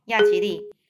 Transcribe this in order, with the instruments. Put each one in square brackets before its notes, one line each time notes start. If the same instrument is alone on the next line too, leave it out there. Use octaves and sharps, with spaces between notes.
[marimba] G#4